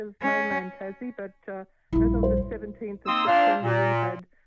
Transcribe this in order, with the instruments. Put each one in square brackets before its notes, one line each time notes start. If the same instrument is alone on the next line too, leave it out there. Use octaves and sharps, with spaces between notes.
[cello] C#4
[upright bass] A#1 G2 [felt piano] E4
[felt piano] C5
[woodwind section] A#3 C4 D#4 C6 D#6 E6
A#2 D4 C5 F5
A#2